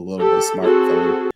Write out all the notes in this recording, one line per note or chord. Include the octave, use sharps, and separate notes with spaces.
G4 A4
C4 F#4 G#4 A4